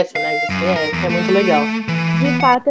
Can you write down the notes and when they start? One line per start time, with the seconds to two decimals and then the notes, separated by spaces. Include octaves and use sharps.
0.16 F5
0.50 F#2
0.76 A#4
0.93 E2
1.10 A3
1.88 E3
2.25 B3
2.40 F#5